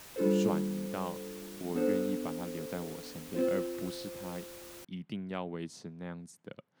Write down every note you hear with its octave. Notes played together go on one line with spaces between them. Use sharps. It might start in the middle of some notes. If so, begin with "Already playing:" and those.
G3 D4 F4 A4 C5
B3 D4 A4 C5
C4 F4 C5